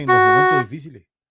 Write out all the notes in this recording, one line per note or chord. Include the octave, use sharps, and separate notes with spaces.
F#4